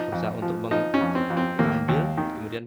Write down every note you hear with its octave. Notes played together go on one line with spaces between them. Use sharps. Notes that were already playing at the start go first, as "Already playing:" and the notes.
Already playing: F3 D#4
F2
F3
F3 D#4
C#4
F2
C4
F2
C4
D#2 A#3
D#2
D#3